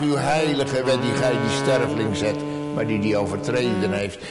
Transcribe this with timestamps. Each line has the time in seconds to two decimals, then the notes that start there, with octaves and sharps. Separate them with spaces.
0.13 E3
0.34 E3
0.56 C#3
0.78 B2
1.00 C#3
1.87 D3
1.98 C#3
2.08 D3
3.62 F#3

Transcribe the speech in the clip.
uw heilige wet die gij die sterveling zet, maar die die overtreden heeft